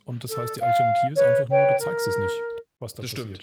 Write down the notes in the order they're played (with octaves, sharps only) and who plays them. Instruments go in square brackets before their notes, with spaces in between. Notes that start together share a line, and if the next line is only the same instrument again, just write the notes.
[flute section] A4
F5
B4 C#5
B4 C#5 G5
A#4